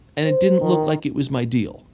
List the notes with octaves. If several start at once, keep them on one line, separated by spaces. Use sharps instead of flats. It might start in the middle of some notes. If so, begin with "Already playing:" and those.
C5
D#3